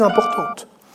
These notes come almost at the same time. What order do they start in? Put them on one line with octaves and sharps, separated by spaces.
F5 F#5 D6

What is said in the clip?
importante